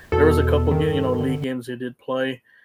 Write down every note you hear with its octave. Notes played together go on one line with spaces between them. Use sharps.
E2 B2 A4
G2 D#3
D3